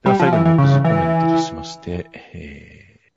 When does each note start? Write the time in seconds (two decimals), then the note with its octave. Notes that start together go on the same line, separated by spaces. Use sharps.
0.06 G3
0.19 F3
0.33 E3
0.45 E3
0.58 C#3
0.84 E3